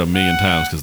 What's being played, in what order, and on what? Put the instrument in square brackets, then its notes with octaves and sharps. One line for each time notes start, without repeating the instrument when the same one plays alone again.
[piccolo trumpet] F#5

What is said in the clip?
a million times because